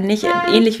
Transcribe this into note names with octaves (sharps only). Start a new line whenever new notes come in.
F4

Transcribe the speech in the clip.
nicht, ähnlich